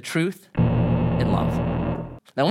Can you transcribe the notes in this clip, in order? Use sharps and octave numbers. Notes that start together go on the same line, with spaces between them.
E1 A#2 E3 F3